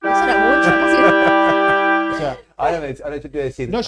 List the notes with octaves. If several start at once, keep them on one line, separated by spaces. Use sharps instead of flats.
G3 E4 G4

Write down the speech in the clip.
Eso era mucho, casi O sea, Ahora, me- ahora yo te a decir, no, ¿te